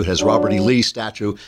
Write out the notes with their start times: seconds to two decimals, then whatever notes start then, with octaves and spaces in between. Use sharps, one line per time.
0.19 F#3 D4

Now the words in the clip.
It has Robert E. Lee statue.